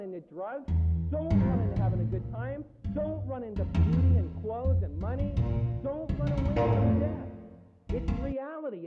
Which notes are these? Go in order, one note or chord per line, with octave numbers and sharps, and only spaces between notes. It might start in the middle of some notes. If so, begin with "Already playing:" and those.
E2
G2
F2
A2
A#2
G2
F2
E2
F2
F2
F2
G2
A#2
C#3
D3
F2
G2
A#2
A2
G2
F2
E3
A#3